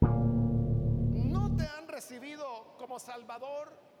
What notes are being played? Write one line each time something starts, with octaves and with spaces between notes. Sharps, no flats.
D1 A#2 A#3